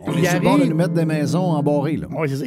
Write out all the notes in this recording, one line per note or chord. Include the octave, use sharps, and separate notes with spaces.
D3 E3 F3 G#3 A4 C5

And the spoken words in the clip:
On Il est sur le bord de nous mettre des maisons. Là. Ouais, c'est ça.